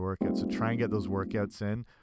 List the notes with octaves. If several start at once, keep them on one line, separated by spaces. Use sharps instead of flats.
G3 A3 A#3 C4 D#4 F4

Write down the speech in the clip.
workout. So try and get those workouts in